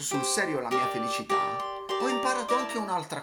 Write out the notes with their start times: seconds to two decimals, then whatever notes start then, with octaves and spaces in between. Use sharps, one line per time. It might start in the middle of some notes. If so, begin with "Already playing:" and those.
0.11 G4 C5
0.71 G4 A#4 D5
1.29 G4 A#4 D5 D6
1.60 C6
1.89 G4 A#4 D5 C6
2.00 A5
2.10 A#5
2.29 C6
2.48 E4 A#4 D5 D6
2.59 A5
2.69 A#5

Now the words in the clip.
sul serio la mia felicità, ho imparato anche un'altra